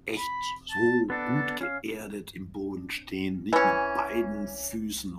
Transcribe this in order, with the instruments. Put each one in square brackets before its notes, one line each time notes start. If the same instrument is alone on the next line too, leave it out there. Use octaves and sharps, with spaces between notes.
[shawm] B5
A5
[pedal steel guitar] B3 D4 [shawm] A4
[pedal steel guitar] C#4 F5
[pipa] E3 C#4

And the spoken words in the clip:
echt so gut geerdet im Boden stehen, nicht mit beiden Füßen